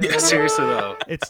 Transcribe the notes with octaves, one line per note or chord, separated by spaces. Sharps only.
A#4
E4
D5
A4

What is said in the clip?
mean? seriously though. It's